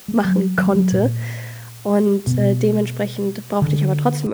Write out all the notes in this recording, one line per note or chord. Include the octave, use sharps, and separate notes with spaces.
G#3
F#3
F#3
G#3
F#3
A#2
B2
D3